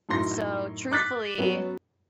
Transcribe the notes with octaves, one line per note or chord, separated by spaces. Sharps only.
F#2 A2 D#4 C6 A#6
D6 F#6 A6 B6
F#3 B3 C#4 F#4